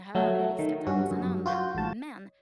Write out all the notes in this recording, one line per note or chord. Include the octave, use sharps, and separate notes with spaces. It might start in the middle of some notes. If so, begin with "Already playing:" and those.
F#3 A3
D#3
G2 C#4 F#4
F#2
F4 F#4 G6
A1 G#2 A5